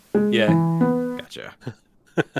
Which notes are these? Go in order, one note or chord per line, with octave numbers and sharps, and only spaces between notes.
G#3
E3
B3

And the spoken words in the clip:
Yeah. Gotcha.